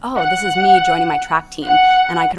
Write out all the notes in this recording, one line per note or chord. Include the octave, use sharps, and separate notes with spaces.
F#5
F#5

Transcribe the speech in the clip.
oh, this is me joining my track team, and I could